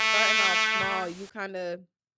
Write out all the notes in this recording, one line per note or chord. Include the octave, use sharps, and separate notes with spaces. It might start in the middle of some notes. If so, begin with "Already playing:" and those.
Already playing: A3